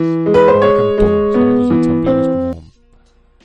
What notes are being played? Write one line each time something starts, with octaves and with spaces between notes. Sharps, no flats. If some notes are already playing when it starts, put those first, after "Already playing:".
Already playing: E3
G#3
B4
C5
G#3 C#5
G#3
B3
E3
C4